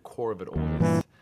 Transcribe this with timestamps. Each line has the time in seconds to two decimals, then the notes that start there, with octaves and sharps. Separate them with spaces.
0.56 D#2
0.80 G2 A#2 E3